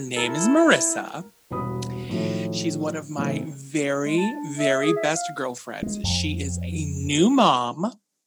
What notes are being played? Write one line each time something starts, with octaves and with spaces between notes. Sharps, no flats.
E4 A4 A#4 A#5
E1 C2 F#4 B4 B5 D#6
A2 D#3 F3 F#3 A3
A2 C#3 E3 A3 C4 D#4
G#3
A5
D4
E5
G#4
E5
F5
G#3
F2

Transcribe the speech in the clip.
name is Marissa. She's one of my very, very best girlfriends. She is a new mom.